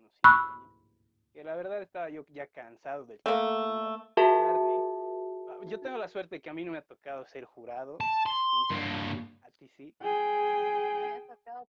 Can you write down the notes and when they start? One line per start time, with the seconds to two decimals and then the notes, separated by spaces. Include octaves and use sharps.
0.24 B5 C#6 E6 F#6
3.26 A3 A#3
4.17 F4 F#4 G#4 A#4 E5 A5
8.00 A5
8.26 C6
8.71 G2 A#3
10.02 G#4 G5